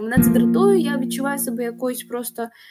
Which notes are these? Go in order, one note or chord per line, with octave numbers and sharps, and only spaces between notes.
F3 A#3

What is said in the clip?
Мене це дратує, я відчуваю себе якоюсь просто